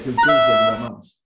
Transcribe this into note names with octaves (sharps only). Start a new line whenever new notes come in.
A#5
F#6
E5